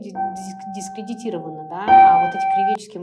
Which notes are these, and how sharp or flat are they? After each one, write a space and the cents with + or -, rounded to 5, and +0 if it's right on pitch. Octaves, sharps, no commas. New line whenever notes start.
G5 -30
G5 -25